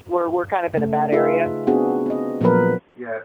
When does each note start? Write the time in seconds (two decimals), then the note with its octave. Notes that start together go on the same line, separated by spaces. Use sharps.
0.74 C#3 A3
1.12 D#4 F4 G#4 B4 E5
1.67 B3 C4 D4 F#4 G#4
2.06 C4 D#5
2.41 A#2 F3 F#3 B3 A#4 B4